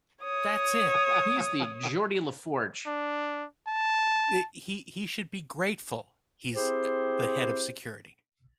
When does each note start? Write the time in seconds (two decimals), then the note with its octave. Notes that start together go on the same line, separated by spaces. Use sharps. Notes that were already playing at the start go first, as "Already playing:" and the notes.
0.23 C#5 D#6
2.87 D4
3.68 A5
6.54 C4 E4 G4 G#4 C5